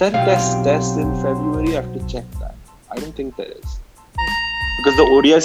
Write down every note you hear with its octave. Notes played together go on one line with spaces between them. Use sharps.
B1 C3 F#3 F4 C5 F5
A#5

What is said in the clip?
there a test test in February? I have to check that. I don't think there is Hmm. because the ODI